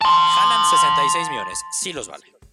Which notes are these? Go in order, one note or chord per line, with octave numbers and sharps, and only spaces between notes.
A5 C6